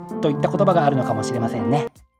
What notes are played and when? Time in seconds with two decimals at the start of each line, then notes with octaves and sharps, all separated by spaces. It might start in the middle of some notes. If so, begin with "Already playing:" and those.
Already playing: F3
0.11 A3
0.32 D3
0.53 D3
0.74 A3
0.95 C4
1.16 G4
1.37 A#2
1.59 A#3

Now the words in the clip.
といった言葉があるのかもしれませんね。